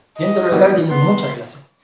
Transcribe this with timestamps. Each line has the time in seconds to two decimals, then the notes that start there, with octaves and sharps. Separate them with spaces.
0.19 D#5
0.52 F#3 G3 B3
0.91 B3 C6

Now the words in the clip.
Dentro de cabe tiene mucha relación.